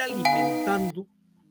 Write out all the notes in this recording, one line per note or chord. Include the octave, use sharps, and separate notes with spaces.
B3
F5 G#5
D#4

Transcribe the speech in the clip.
alimentando